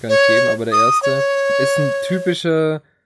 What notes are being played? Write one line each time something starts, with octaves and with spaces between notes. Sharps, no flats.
C#5
D#6
C#5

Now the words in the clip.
gar nicht geben, aber der erste ist ein typischer